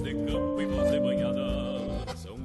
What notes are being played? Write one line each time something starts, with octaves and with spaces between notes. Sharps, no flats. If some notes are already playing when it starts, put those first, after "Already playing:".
Already playing: D2 G2 A3 D4 A#4 B4
D4
D4 C5
G3
B3 D5
G3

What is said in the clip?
de campo e voz de banhadal São